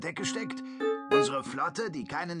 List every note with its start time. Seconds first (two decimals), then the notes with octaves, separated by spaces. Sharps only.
0.18 C4
0.80 C#4 A4
1.11 G#4